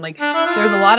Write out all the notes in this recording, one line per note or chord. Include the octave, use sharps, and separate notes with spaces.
D4
E4
F4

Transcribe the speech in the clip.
like there's a lot